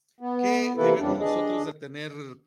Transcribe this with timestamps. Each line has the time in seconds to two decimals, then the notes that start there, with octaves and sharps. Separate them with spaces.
0.21 B3
0.77 C3 E3 A#3 E4 A4 B4
0.99 F2 C#3 G3 D4
1.20 D4 G#4 D#5